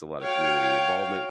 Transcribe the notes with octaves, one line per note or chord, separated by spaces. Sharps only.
F#4 C#5 F5 G5